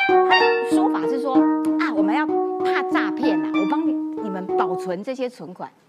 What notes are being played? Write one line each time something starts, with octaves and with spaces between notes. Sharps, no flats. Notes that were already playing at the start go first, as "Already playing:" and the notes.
Already playing: G5
F#4
A#5
A#4 A5
D#4
A#4
D#4
D#4
D#4
F#4
F#4
D#4
D#4 A5
D#4 D6
D#4
A4
F#4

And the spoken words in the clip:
他的说法是说，啊，我们要怕诈骗呐，我帮你你们保存这些存款，